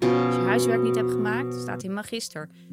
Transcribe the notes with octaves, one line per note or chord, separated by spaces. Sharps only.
B2 F3 C#4